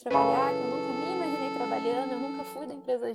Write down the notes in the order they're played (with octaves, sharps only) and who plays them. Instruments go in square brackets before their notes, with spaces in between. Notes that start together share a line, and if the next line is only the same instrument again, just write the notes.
[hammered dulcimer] F#2 E3 C#6 [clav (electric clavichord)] C#3 B4 [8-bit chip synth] C#4 [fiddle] A4